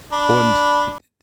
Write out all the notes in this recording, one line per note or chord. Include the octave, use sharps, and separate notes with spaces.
D4 B5